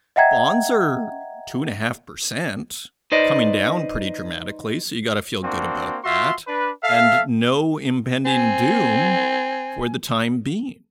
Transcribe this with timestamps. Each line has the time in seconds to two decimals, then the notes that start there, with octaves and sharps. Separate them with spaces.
0.16 D#5 E5 F#5 G5 A#5 G#6
3.12 D#4 B4 C5 D5 D#5
5.43 A#3 C4 D4 F#4
6.03 F4 F#4 E5 C6
6.47 D4 B4
6.82 A4 E5 F5
8.25 C4 G#5